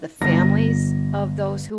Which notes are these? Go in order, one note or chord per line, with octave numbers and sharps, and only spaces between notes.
G1 A#6